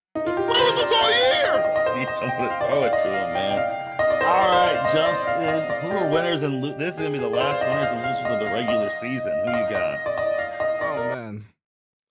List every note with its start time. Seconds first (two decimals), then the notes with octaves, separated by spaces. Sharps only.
0.15 D#4
0.26 F4
0.37 G4
0.48 A#4
0.59 C5
0.80 D5
1.01 F5
1.12 F5
1.23 G5
1.33 F5
1.44 D#5
1.54 D#5
1.65 D#5
1.76 D#5
1.86 C5
2.08 D#5
2.29 G5
2.39 G5
2.50 F5
2.61 D5
2.71 D5
2.82 F5
2.93 D#5
3.14 F5
3.35 G5
3.51 G5
3.57 F5
3.99 D#5
4.10 D5
4.21 C5
4.31 C5
4.42 D5
4.52 C5
4.63 F5
4.74 F5
4.85 D#5
5.06 D5
5.27 F5
5.44 F5
5.48 D#5
5.70 D5
5.91 G4
6.12 G4
6.98 G#4
7.19 G#4
7.33 D5
7.41 C5
7.51 F5
7.61 D#5
7.72 D#5
7.83 F5
8.04 F5
8.25 D#5
8.46 F5
8.68 D#5
9.47 F5
9.54 D#5
9.75 D#5
10.06 D5
10.18 D#5
10.38 F5
10.60 D#5
10.81 D5
10.97 A#4